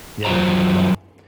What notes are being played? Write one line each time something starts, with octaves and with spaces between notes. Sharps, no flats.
F#2 F#3 F4 C5 A#5